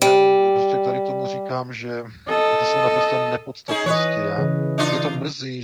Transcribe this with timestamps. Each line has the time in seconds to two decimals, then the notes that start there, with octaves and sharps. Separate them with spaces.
0.02 G3
2.29 A4 D#5
3.68 C#4 D#4 G#4
3.86 E3 B4 C#5 D#5
4.38 C#3 E3
4.78 D4 D#4 F4